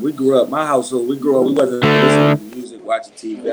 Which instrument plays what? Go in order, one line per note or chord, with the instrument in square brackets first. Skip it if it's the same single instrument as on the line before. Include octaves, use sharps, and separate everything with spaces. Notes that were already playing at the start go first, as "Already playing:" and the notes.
[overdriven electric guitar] D3 A3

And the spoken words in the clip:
We grew up, my household, we grew up, we wasn't listening to music, watching TV.